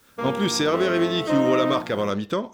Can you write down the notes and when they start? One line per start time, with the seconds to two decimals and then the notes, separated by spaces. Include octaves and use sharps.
0.17 G2 F3 A#3
0.72 A3 C4
1.27 A#2 F3 C4 D#4